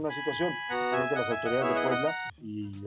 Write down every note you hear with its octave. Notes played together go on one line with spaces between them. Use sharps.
G#5 B5
B3 F#4 F#5 A#5
E5 G#5
D#5 F#5
E5 G#5
D#5 F#5
B3 E4 G#4 C#5 E5
D#5 F#5
D#5 F#5
F#5 A#5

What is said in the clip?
una situación. Yo creo que las autoridades de Puebla y